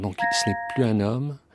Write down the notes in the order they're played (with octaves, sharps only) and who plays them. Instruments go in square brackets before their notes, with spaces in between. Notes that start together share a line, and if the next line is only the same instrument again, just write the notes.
[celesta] F5 A#5 G#6 A#6